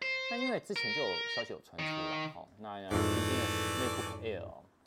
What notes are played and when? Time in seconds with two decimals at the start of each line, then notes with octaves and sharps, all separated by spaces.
0.02 C5
0.76 A#4
1.79 D#3
2.91 F2 G#2 E3 A3 D5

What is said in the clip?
那因为之前就有消息有传出了，哈，那全新的 MacBook Air 哦，